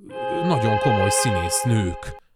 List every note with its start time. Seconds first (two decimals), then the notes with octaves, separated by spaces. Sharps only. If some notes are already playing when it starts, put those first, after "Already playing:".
0.12 G#4 C5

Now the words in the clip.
nagyon komoly színész nők